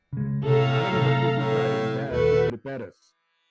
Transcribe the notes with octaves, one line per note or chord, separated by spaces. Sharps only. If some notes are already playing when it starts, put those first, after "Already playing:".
C#3 G#3
A2 C3 A4 F5 A#5
C3 F#3 A3
A2
D#1 A3 F#4 A4 B4